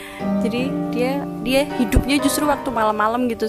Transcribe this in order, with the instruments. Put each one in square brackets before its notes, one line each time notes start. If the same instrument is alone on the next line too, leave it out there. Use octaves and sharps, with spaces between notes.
[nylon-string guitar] E2 G3 D#5 [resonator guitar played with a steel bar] G4
[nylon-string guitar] D3 F3 D4
[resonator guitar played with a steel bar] F#3 F#4 G4
B3 C5 D#5
E3 A#3 C4